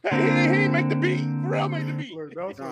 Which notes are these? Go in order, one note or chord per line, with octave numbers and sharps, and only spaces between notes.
D3 A#3 C4